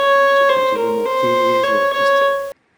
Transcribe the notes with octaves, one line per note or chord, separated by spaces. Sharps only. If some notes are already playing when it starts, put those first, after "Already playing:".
Already playing: C#5
C5
A#4
C5
C#5
C#5